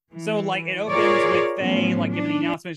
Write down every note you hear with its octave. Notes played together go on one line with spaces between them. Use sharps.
E3
F4 G#4 A#4 C#5 D5
A2 F3 F#3 B3 C#4
D4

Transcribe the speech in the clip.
so like it opens with Faye like giving the announcement.